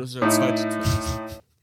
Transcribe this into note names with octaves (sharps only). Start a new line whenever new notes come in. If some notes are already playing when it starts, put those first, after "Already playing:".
A2 D#4 E4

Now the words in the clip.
das ist der zweit, zweitreichste.